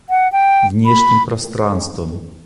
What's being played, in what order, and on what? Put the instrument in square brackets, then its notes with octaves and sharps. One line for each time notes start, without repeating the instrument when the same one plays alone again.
[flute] F#5
G5
B5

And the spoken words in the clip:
внешним пространством.